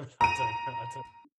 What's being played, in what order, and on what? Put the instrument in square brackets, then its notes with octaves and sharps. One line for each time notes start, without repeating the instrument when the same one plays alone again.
[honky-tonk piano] A#5 D#7